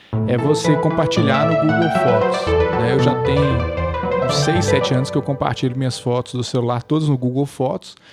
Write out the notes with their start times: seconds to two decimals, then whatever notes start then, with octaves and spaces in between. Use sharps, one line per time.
0.13 A2
0.38 E3 A4
0.65 E3 B4
0.90 E3 B4
1.16 A2 D5
1.34 E5
1.43 A2
1.51 E5
1.69 A2 F#5
1.82 G5
1.95 F#3 E5
2.08 B4
2.21 F#3 C5
2.34 D5
2.47 E2 A4
2.60 B4
2.73 F#3 A4
2.99 B2 A4
3.25 E2 B4
3.37 D5
3.42 C5
3.51 E2
3.60 D5
3.77 E2 C5
3.94 B4
4.03 F#3
4.11 C5
4.22 E5
4.29 D3 D5
4.42 G5
4.55 G2 A4
4.68 B4
4.81 F#3 D5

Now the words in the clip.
é você compartilhar no Google Fotos. Né? Eu já tenho uns 6, 7 anos que eu compartilho minhas fotos do celular todas no Google Fotos.